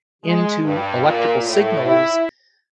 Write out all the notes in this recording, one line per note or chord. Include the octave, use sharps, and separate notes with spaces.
G#3
G2
A#2
A2
E4